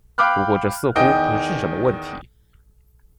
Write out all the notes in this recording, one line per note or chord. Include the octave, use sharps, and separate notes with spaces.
F5 G5 B5 D6 F6 F#6
E2 D#3 D#5 G5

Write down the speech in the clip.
不过这似乎不是什么问题。